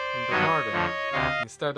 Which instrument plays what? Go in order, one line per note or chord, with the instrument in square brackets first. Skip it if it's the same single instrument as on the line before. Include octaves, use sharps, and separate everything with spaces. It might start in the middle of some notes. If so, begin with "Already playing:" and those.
Already playing: [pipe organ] C5 D5
G2 D#3 F#3 B3 D4 C#5 D#5
F2 D3 F3 A3
D2 C3 D#5 F5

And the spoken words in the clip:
in the garden, instead